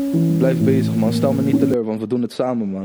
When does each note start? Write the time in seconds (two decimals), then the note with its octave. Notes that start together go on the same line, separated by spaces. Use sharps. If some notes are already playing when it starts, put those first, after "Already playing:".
Already playing: C#4
0.13 E3
0.60 A2
1.06 A#3
1.53 C#4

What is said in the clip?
Blijf bezig man, stel me niet teleur, want we doen het samen man.